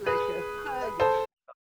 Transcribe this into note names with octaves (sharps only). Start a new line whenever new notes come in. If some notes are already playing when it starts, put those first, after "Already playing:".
G#4 B4
A4 C5